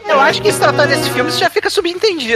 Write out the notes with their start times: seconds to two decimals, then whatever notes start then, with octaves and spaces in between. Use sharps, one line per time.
0.04 G#4
0.12 G3 A#4
0.30 B2
0.44 D#4
0.48 B2 C#4
0.61 B3
0.66 B2
0.73 C#4
0.84 A#2 E4
0.93 D#4
1.02 A#2 C#4
1.11 B3
1.20 A#2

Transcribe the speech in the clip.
Eu acho que se tratando desse filme, isso já fica subentendido,